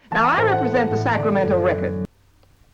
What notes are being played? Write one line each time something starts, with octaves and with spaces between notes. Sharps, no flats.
E3 A5
A5
A2 C5
F#5
B3
A2
D3 D5
F#2
F#3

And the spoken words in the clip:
Now, I represent the Sacramento Record.